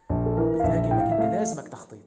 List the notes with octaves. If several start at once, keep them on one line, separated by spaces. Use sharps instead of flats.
A#1
A4
E3 A#4
F5
A#1 E5
A2 G5
F5
E5
A3 F5